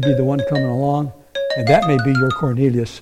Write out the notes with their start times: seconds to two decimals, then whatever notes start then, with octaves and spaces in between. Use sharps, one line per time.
0.03 C#5
0.07 C5
0.39 C#5
0.55 D#5
1.35 C#5
1.50 D#5
1.67 F5
1.82 D#6
1.99 F#6
2.15 F6
2.31 D#6